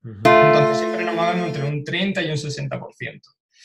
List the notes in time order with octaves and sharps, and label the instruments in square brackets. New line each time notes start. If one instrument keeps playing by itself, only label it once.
[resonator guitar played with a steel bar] A3 F4